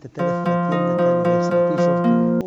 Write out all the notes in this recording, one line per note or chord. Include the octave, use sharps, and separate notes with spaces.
F3
F3
D#4
F3
F3
F3
F3
A#3